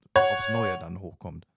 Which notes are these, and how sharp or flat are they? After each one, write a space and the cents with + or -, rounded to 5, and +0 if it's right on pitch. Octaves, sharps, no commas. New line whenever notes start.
C#5 +0 F#5 +0